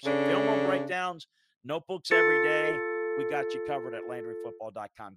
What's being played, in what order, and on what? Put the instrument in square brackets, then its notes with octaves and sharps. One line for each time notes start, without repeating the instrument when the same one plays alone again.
[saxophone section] C#3 D4 A4
[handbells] F4 A4 A6 C#7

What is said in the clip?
So film room breakdowns, notebooks every day. We got you covered at LandryFootball.com.